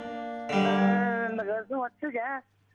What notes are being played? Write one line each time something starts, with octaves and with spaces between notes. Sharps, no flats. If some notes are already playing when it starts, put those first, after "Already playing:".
Already playing: A#3 D4
D3 G3